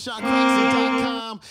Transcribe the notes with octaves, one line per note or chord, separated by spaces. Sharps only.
A#3 C4